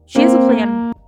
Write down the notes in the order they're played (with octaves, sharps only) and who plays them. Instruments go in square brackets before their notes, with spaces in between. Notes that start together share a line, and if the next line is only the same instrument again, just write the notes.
[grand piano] A#3 [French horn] C4
[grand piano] A#3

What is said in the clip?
She has a plan